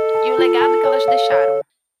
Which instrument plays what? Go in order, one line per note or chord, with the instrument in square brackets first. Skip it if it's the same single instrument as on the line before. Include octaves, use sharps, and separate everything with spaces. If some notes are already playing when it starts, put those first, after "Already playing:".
Already playing: [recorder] A4 [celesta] D#5
[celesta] A5
F4
A5
C#5
F5
C#5